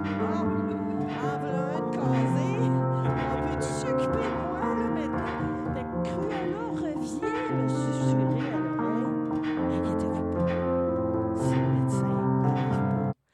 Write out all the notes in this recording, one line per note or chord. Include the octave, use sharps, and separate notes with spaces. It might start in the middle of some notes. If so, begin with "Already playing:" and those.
Already playing: G2 D#3
A3
G2
A3
D3
D3
F3
A#3
C3
F3
C3
C4
D2
D2
D2
C4
D#2
D#3
A#3
D#3
D#2
D#2
D#2
F3
D#3
D#3
D#3
D#3
A4
C3
D4
C3
D#3
D#4
A#3
D#3
D#3
F2
A3
F2
F3
C4
A2
A2
C3
C3
G3
C3
D3
G2
D3